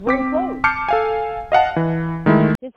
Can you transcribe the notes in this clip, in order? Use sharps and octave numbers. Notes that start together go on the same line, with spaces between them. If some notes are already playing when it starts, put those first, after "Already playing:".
C4 D6 B6
A5 D6 F6 G6 C7 C#7
A4 F5 G#5
D#5 F5 F#5 A5
E3
D#3 G#3 A3 E4